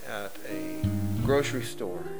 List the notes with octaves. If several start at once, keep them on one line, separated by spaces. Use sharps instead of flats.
G2 G#3
F#1 A#2 A3
A#2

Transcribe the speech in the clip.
at a grocery store.